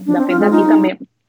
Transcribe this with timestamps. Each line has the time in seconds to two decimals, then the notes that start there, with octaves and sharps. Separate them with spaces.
0.06 D4
0.18 C4
0.29 F4
0.40 G#3
0.51 D#4